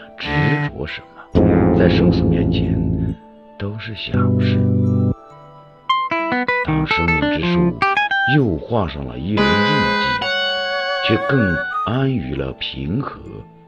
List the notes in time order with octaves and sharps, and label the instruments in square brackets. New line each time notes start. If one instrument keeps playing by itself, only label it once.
[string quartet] D3
[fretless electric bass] A1 F2 G#2
[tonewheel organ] G2 B2
[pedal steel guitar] C6
E4
B3
B4
D#3
A4
A4
D4
F3
G4
G#5
G5
[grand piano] G#3 [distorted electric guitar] B4 [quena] C5
[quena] C#5 [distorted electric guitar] F#5 [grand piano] F7
[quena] D#6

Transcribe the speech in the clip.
执着什么？在生死面前。都是小事。当生命之树又画上了一轮印记，却更安于了平和，